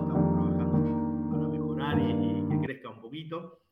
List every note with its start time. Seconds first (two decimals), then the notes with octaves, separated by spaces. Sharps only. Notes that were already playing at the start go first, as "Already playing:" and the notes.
Already playing: F2 D#3 G3 A#3 D4
0.15 F2 D#3 G3 A#3 D4
0.73 D#3 A#3 D4
1.32 D#3 A#3 D4
1.91 G2 D#3 A#3 D4
2.50 D#3